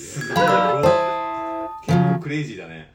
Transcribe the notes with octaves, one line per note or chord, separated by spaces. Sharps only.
G#6
F#3 D#4 F5 B5
D5 E6
E4 C5 A5 D#6
C#3 F3 F#3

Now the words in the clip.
すごっ結構クレイジーだね。